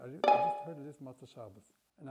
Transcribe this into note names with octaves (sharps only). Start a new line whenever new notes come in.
D5 G#5